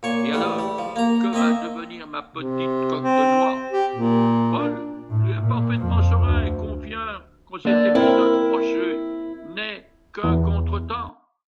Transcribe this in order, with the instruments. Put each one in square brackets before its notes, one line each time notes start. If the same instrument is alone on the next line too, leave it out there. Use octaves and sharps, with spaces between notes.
[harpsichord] A#2 C#5 C#6
A1 G3 A3
G3
F3
A#3 A#5
A#3 C4 D#5 E5
[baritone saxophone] C3
C4
G4
A#2
D4
[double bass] A2
A#2
F2 F3
D2
[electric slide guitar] D3 D5 [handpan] A#3
[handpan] C4 [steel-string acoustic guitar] E4 [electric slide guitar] A#4
[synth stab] E2